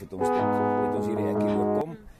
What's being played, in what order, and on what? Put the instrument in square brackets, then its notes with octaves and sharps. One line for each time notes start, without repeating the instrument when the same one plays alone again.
[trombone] B3 [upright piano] G#4
[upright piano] G#2
G#4
G#4
G#3
G#2
[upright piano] G#2 [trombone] G#3
[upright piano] F#4